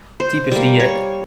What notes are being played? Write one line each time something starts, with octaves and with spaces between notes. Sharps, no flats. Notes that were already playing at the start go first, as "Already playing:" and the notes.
C5
G3 A#3
C#5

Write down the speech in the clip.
types die je,